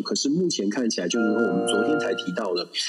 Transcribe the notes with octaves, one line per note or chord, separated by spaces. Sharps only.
A#2 B3 F6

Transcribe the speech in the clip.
可是目前看起来，就如同我们昨天才提到的，